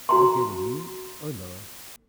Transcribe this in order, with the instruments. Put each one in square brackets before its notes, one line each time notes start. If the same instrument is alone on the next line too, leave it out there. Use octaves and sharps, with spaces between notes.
[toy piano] F#4 A#5 C6